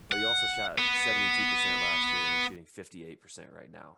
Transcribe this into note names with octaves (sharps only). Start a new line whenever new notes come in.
F#5
B3